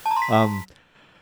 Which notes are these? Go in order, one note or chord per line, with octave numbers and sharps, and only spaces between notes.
A5
A#5
C6
B6